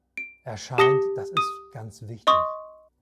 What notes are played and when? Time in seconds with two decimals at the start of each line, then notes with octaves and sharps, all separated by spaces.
0.17 D7
0.78 G4 A5 D#6 A#6 C#7 G7
1.37 D#6 D#7
2.27 D#5 C6 C#6 D#6